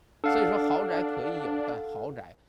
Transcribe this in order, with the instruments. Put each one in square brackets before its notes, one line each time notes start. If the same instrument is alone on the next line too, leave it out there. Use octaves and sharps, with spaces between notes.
[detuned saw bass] D4 [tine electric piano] A4 F5 F#5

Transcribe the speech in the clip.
所以说，豪宅可以有，但豪宅